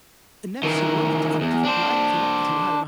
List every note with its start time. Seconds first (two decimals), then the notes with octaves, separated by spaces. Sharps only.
0.63 D#3 E3
1.41 E2
1.65 D4 C5